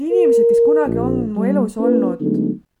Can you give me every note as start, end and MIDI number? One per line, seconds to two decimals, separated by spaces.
0.11 0.81 70
0.86 1.22 34
1.36 1.63 55
1.36 1.63 58
1.80 2.09 58
1.80 2.09 61
1.80 2.09 64
1.80 2.09 71
2.21 2.50 50
2.21 2.50 54
2.21 2.50 56
2.21 2.50 57
2.21 2.50 59
2.21 2.50 63